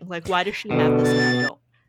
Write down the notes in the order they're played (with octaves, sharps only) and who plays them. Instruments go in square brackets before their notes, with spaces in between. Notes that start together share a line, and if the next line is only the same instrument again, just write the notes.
[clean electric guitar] B2 [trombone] D3
[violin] A6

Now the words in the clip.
Like why does she have this and I don't?